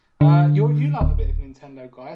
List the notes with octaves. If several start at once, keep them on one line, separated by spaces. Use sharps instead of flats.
D3
D1